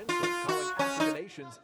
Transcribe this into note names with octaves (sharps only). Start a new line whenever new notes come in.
F4
F4
F#4
C#4
D#4